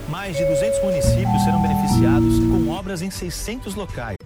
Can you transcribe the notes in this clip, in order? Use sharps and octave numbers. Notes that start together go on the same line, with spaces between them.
C#5
D#2 A#2
G3 F#5 A5
F1 A#1 A#3 E4